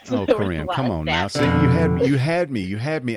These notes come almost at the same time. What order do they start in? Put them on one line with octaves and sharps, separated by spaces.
D3 B2 F2